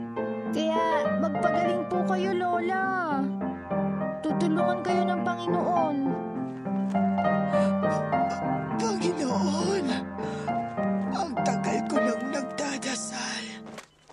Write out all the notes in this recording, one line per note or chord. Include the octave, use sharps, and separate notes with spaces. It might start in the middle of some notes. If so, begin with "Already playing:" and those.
Already playing: A#2
A3 C5
A2
A3 C5
D5
G2 D#5
D3 A3 F5
D#5
F5
A#2 D5
G3 C5
A#2
A3
C3
G3
F2
D#3 G3 D5
F2 D#5
D#3 G3
A#2 D5
G3 F5
A#2
F3 A3
C3 G5
F3 A3
C3
G3
G2 F5
F5
D#3 G3 D#5
G2 D5
D#3 A3 D#5
F2 F5
C3 D#3
A2
F3 A3
G2
F3 A3
F2
D3 A3
A#2 F5
G3 D#5
F2
D#3 G3 F5
A2 F5
A3 D#5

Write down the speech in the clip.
Kaya magpagaling po kayo, Lola. Tutulungan kayo ng Panginoon. Panginoon, ang tagal ko nang nagdadasal.